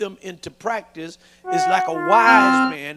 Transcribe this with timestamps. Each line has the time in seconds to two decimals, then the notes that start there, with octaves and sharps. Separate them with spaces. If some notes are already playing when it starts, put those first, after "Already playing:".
1.46 F#4
1.92 F4
2.27 C4 F6